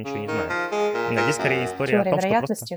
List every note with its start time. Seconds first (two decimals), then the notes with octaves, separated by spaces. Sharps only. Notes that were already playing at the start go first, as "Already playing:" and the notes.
0.05 C#3
0.28 D#3
0.50 F3
0.72 G#3
0.94 A#2
1.17 A#2
1.39 F#2